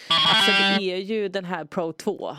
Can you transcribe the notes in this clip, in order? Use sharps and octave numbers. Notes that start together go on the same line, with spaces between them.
E3
D#3
E3
A3
G3